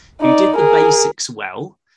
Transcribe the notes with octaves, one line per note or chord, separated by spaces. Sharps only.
D#4 D5
G#4 A#4